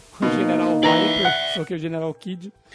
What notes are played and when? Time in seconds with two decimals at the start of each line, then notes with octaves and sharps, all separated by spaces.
0.22 B2 A#3 D#4
0.83 E3 D5 E5 A#5
1.25 F#5